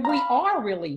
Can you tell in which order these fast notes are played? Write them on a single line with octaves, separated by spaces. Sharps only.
A#5 F5 B5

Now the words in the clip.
we are really